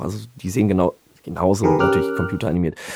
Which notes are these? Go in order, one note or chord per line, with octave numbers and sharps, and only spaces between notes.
D#3 G4 G#4 A#4 B4
C#4 G4 A#4 D6 F6 F#6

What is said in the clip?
Also die sehen genau genauso natürlich computeranimiert,